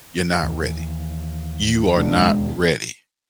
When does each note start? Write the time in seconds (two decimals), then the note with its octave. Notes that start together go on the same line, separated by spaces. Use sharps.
0.43 D#2 E3
1.96 E1 C#2 D4